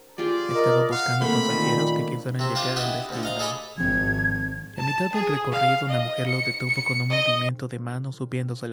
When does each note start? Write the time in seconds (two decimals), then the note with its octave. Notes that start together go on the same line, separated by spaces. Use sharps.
0.18 F4 G4 G#4 D5
0.55 A#4 D#5
0.92 F5 F#5
1.22 A3 A#3 C4 B5
1.50 A#2 D#3
2.39 C3 C4
2.55 D4 F4 C5 D5
2.76 B3 D4 E4 F#4 G4 D#5
3.09 D2 D3
3.23 D#5 F5 A#5
3.39 G#4 A4 D#5 G#5 B5 D6
3.78 G#1 F3 C4 G#6
4.78 A5
5.13 G#4
5.51 F5
5.89 D#5
6.28 C#7
6.67 C#7
7.10 D#5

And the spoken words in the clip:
Estaba buscando pasajeros que quisieran llegar a un destino. A mitad del recorrido una mujer lo detuvo con un movimiento de mano subiéndose al